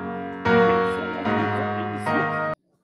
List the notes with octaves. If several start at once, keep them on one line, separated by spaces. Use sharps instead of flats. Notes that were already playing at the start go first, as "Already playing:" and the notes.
Already playing: F#2 C#3 A#3
F#2 F#3 A#3 F#4 A#4
G#2 G#3 F#4
D#3 A#3 D#4 A#4 D#5